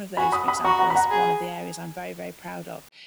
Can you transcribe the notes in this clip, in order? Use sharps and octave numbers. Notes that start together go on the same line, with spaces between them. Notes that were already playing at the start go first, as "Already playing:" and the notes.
F#4 G#5 B5
B5 D#6
B5 D#6
F#4 A#5 C#6
F#5 A#5
B5
F#5 A#5
G#4